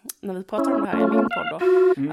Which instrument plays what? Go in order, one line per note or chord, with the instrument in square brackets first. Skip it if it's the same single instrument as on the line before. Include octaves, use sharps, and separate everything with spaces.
[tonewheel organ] C#4 E4
A3 C#4 F4
F5
[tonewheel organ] F4 [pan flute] F#4